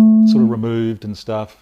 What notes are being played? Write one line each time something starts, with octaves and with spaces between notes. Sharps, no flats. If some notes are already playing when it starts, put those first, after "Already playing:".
Already playing: A3